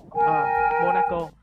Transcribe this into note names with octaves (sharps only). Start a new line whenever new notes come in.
A#4 G5 G#5